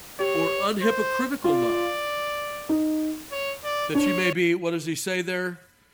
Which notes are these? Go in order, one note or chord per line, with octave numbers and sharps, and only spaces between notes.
G4 C#5
C5
F4 D5
D#4
C#5
D5
D4 C#5